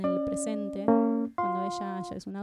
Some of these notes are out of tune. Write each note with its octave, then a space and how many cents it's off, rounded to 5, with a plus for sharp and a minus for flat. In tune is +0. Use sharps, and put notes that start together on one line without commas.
C#4 +0 D5 +30
A#3 -30 C#4 +0
F4 +5 F5 +20 C6 +0